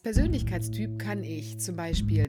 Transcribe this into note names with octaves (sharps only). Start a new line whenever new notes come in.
A2
G#2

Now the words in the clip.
Persönlichkeitstyp kann ich zum Beispiel